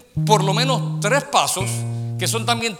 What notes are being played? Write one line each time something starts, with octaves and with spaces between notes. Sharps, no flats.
D#3
A#2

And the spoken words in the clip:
por lo menos tres pasos, que son también